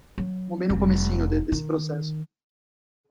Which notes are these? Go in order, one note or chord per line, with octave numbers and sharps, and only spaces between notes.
F#3
F1
D#3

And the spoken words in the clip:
bem no comecinho desse processo.